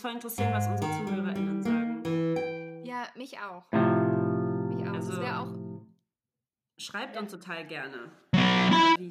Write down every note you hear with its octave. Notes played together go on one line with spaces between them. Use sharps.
G#2
D#3
G3
G3
A#3
E3
G5
A2 C3 F3
F#3 B3
E4 B5